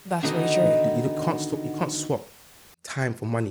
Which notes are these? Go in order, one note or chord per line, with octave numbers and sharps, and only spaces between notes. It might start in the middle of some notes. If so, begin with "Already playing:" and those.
D3 D#3 B3 D#4 F#4 D#5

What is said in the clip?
That's very true. You, you can't stop. You can't swap time for money.